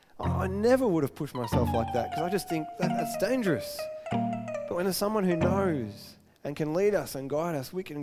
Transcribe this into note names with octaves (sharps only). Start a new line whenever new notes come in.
F2 C3 F3 A#5
B5
A#5
F2 C#3 F#3 A#3 D4 A5
G#5
G5
G5
F#5
F5
F#5
F5
D#3 F#3 A#3 E5
F5
E5
D#5
D5
D#5
E5
A#2 G3 A#3 F5
E5
D#5
D5
D#5
F#2 C#3 F3 G#3 B3 D5